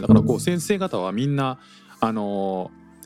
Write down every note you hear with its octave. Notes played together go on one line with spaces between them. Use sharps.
A2 D#3 A3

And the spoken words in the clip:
だからこう先生方はみんなあの